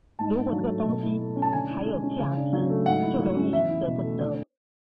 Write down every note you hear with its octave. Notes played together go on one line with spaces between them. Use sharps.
G#2 A5
D4
F#3
A3
B2
E4
A3
C#4
A5
D3 G#5
E4
G#3
C#4
C#3
D4
F#3
A3
G#2 F#5
E4
F#3
C#4
E2 E5
E4
B2
A3
D3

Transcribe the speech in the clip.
如果这个东西还有价值，就容易舍不得。